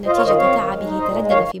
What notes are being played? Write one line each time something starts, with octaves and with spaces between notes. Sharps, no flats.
F4 C5 D#5
A#4 C#5
D#3
C5 D#5
C4 C#5 F5
D#3
G#3
D#4
A#2 C5 D#5
G#3
D#3 C#5 F5